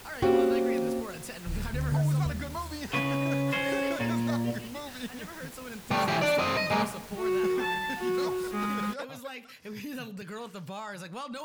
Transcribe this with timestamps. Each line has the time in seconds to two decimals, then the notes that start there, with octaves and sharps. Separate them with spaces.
0.22 A#3 C4 C#4 F#4 G4
1.46 D1
1.73 D2
1.91 D3
2.25 D#2
2.93 C#3 B4
3.53 C#4 C5
4.00 A#2
5.91 G3 A3
6.08 E3 G4
6.22 D4 D5
6.39 C4 D#5
6.57 D#5
6.71 G#3 A#3
7.17 F#4
7.62 A5
7.97 F#4
8.52 G#3